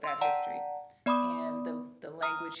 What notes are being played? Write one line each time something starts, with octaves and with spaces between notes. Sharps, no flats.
C6 E6
D5 F#5 G5 A5 A#5
B3 D5 B5 D6 D#6
A#5 D#6 F6